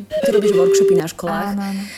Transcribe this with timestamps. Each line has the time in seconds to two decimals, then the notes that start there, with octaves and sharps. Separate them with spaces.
0.11 D#5
0.22 C#5
0.32 G#4
0.42 G#4
0.52 G4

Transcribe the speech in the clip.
Mm-hmm. Ty robíš workshopy na školách, áno, áno.